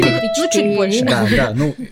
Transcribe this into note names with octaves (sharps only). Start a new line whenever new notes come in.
E5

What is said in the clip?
Или ну, чуть больше. Да, да, ну,